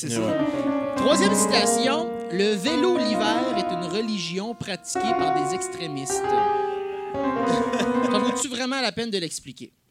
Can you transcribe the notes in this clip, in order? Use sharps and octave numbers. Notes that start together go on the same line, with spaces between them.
E4
D#4
D4
C#4
D4
C#4
C4
G3
G#3
A3
A#3
B3
D#4
F4
E4
F4
F#4
F4
F#4
G4
G#4
G4
C#4
C4
A#3
B3
A#3
B3
C4
B3